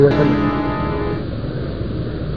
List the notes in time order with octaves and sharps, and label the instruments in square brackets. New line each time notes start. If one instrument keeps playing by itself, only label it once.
[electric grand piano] E3 G#3 D4 E4 G#4 A4